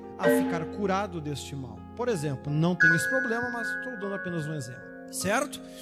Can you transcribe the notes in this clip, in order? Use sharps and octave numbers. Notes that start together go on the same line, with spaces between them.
C4 A#4 D5
F#6 G#6